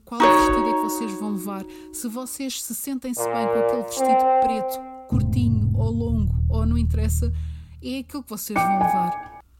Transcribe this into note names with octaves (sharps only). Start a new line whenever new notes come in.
D#4 F#4 C#5
A#2
C4
E1 G#2 C3 A3
D#1
G5 D6 C#7
G#5